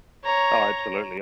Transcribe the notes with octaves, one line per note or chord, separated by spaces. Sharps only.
C#5 A#5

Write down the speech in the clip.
Oh, absolutely.